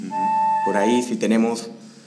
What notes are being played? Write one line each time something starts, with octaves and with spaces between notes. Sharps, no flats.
D#5 A5